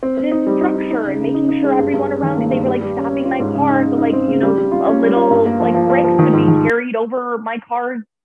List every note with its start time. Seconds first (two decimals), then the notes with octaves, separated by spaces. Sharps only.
0.03 C4
0.17 C4
0.31 D#4
0.47 G3
0.61 D#4
0.75 D#4
0.91 D#4
1.05 C#3
1.20 C#3
1.34 D#4
1.49 D#4
1.64 G#3
1.79 G2
1.94 G2
2.08 C#4
2.23 D#3
2.37 A#3
2.51 G2
2.66 G3
2.81 G3
2.96 C#4
3.10 C#4
3.25 F4
3.40 G#2
3.55 C#3
3.69 D#4
3.84 C#3
3.98 D#4
4.13 C4
4.28 C#3
4.43 G3
4.58 G3
4.72 F4
4.87 C#4
5.02 G3
5.16 F4
5.31 G2
5.46 A#3
5.60 F3
5.74 F3
5.90 F3
6.04 F3
6.19 D#3
6.33 G#2
6.48 D#3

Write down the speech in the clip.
this structure and making sure everyone around they were like stopping my car so like you know a little like bricks could be carried over my car's